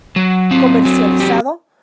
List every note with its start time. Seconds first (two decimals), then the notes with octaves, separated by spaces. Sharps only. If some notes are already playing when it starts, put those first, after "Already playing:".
0.16 F#3
0.51 C4
0.85 F#3
1.20 G4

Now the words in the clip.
comercializado